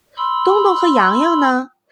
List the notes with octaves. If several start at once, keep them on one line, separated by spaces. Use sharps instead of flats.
B5 C6 E6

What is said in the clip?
东东和洋洋呢，